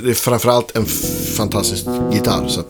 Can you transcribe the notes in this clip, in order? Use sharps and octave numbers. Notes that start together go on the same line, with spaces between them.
D1 D#2
F#1 E3 B3
A#2
B2
A#2 E3 C4
D1 C#2 D#3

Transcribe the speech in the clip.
det är framförallt en fantastisk gitarr. Så att,